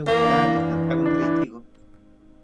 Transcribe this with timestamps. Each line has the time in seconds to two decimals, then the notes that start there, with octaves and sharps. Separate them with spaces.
0.06 E2 A#3
0.23 D4
0.39 E3
0.56 E2
0.72 E2
0.88 E3
1.06 D4
1.22 E3